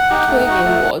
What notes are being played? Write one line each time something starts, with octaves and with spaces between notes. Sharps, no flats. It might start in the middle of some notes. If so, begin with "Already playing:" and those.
Already playing: F#5
D#4 G4
A3
D#4 F#4
A3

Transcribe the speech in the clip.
推给我。